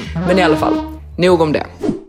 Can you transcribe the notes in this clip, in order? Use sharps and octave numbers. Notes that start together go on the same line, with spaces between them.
E3
F#3
F4
D#4